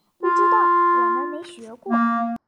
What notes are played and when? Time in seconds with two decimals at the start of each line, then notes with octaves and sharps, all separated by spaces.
0.23 F4
1.88 A#3